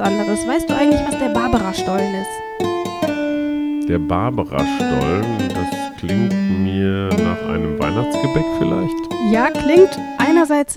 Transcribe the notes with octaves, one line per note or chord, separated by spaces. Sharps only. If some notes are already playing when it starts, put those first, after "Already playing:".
E4
D4
C#4
D4
F4
E4
F#4
A4
F#4
F4
F4
D#4
D4
C#4
B3
C4
C#4
C4
C4
C#4
C#4
G3
G3
G#3
A3
D4
E4
F4
D#4
D4
C#4
C#4
C#4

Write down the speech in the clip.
anderes. Weißt du eigentlich, was der Barbara-Stollen ist? Der Barbara-Stollen, das klingt mir nach einem Weihnachtsgebäck vielleicht? Ja, klingt einerseits